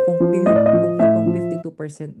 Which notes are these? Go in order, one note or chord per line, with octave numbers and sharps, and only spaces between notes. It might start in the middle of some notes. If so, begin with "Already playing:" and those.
Already playing: C5
F3
A2 D#5
D5
D#5
F3
A2 E5
F3